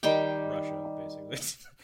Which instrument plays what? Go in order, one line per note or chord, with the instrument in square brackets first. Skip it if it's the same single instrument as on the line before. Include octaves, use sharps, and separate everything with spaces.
[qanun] D#3 G3 G4 G5